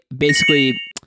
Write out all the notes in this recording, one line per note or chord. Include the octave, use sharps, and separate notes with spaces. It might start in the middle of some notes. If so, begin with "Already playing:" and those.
C#7
A#6
F#7
C#7
F7